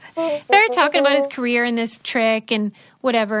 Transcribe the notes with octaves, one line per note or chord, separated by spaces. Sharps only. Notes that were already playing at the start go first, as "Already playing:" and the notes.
E4
D4
B3
B3
D4
C#4